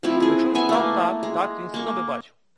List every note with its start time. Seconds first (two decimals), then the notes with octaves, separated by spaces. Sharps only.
0.03 F3 A3 C4 E4
0.20 E4 G#4
0.55 B3 E5 G#5
0.69 A3 A#3
1.23 G#3
1.74 A#3 C#6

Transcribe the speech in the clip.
бо якщо він став так, так, то він все одно би бачив.